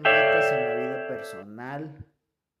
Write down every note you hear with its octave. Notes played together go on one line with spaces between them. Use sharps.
A4 C#5 D5 E5 F5 G5